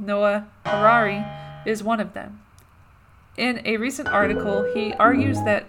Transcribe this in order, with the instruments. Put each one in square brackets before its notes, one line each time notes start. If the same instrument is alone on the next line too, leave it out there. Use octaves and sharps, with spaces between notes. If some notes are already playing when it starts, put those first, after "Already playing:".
[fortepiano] D2 D#5 F5 B5 C#6 F#6
[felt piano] F#6
F2
C5
B4
G#4
G5
F#2
G#2
G#5